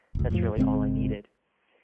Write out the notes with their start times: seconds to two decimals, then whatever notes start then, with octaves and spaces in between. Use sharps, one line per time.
0.15 F1 C#2
0.30 F2 A2 F3
0.56 G1 C3 G#3 C4